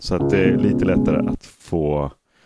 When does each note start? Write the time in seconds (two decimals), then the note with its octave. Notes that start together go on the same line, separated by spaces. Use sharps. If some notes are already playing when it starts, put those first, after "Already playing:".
0.20 C#2
0.45 B2 G#3 C#4
0.69 C#2
0.94 B2 G#3 C#4